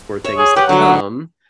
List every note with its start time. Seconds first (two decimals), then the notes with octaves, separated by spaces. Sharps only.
0.24 C#5 E5
0.38 G#4
0.56 G4 B4 F#5
0.69 D3 F#3 F#4